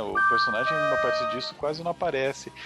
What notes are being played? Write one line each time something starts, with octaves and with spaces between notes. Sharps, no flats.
D6 G6
D#5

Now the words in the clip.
O personagem, a partir disso, quase não aparece.